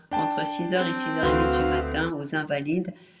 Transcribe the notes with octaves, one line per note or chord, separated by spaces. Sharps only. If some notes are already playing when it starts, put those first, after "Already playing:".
D4 G5 A5
C4
D2 F#4 B4 F5 C6